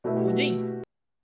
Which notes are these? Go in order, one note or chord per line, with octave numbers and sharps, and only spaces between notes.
B2 A3 E4 F#4 B4 E5
G4
F#4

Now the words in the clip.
o jeans.